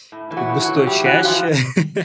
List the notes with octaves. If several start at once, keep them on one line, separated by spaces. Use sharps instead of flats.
A2
E3
F#3 F#4
A2
F#3 F#4
E3
A2 G3 G4
E3 F#3 F#4
E3 F3 F4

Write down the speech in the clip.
такой густой чаще,